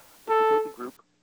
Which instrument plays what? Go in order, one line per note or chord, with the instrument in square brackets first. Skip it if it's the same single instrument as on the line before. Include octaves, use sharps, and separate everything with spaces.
[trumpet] A4